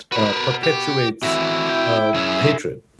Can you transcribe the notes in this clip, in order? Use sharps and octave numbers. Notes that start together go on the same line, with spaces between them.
F#4 A#4 B4 B5
G4
A2 E3 C4 E4 F#4
G5
F#2 C#4 G#4 E5